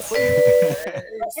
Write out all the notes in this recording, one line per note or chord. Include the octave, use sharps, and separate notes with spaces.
B4 D5